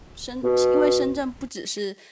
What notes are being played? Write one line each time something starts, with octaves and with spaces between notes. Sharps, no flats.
B2